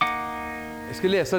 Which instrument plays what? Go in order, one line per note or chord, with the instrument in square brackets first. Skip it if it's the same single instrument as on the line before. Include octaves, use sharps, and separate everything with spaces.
[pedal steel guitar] A#3 D#4 F#5 D6